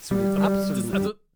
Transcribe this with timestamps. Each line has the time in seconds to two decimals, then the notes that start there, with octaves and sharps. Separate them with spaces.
0.11 G3
0.38 G3
0.93 G3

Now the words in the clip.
Zu den Aber absoluten. Das, also,